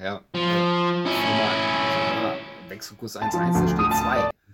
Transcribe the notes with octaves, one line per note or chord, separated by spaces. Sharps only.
F3
C#4 E4
A5
F3
D2
D#6
A5
D5